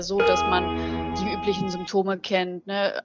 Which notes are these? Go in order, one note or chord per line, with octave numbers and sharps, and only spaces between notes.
E2 G#4 A#4